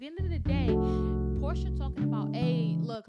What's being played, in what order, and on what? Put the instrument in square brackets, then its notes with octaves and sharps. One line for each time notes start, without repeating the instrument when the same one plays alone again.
[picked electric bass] E1
[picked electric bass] G#1 F2 [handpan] F3 D4
[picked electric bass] C2 A3 [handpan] F#4 A4
[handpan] C#3 G#3 D4
[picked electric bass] E3